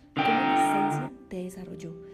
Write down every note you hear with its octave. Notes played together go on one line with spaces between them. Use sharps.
D3 G5